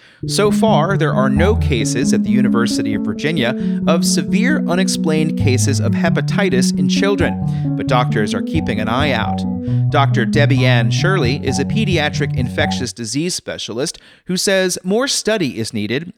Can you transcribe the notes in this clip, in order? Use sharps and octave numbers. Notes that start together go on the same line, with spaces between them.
D3
G#3
D3
D3
G#3
E2
D3
C#4
G#3
G#3
C#4
C#4
A3
A3
A3
F#3
F#3
A3
F#3
B3
F#3
F#3
B3
G#2
A3
F#3
D3
F#3
F#3
F#3
C#4
F#2
D3
C#4
D3
A3
B3
F#2
B3
F#2
F#2
B3
B2
B2
G#3
B2
B2
B2
D3
F#2
F#2
D3
F#2
D3
F#2
F#2